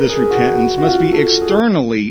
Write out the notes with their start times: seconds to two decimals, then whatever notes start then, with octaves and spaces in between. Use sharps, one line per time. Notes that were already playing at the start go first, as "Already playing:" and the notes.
Already playing: A#4 B4
0.09 G#4
0.31 F#4
0.54 F#4
0.78 F#4
0.83 F4
1.12 A4
1.42 G#4